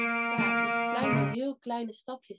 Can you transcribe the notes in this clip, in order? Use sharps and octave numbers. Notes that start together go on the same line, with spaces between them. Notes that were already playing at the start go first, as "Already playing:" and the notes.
Already playing: A#3
A#3
G#3
C#3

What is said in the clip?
ja, dus kleine, heel kleine stapjes.